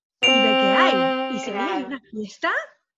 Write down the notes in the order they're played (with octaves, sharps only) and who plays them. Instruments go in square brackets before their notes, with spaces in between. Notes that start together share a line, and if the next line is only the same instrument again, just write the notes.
[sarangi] C4 [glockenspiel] D7 F7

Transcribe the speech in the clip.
y ve que hay. Y si hay una fiesta,